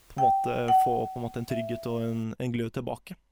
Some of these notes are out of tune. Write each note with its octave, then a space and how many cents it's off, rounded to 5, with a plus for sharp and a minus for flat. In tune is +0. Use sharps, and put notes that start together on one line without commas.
G5 -10
F#5 +35
E5 +10